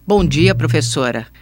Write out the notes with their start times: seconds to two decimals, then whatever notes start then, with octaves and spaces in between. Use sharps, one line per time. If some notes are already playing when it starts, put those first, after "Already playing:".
0.18 F#3
0.25 C#3
0.32 A3
0.39 A#2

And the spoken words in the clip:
Bom dia, professora.